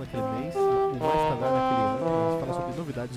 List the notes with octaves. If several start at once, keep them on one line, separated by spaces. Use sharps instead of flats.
C4
G4
D#3
C4
E3
F3